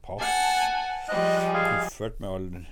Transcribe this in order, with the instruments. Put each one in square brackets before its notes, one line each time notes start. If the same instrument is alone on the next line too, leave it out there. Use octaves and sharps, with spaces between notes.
[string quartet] F#5 G#5 A5
[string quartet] F3 G3 G#3 [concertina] D#5 F#6
[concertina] G#4 F5